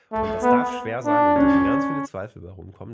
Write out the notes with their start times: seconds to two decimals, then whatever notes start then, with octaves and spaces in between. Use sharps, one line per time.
0.12 A3
0.42 B3
1.05 D4
1.36 C#4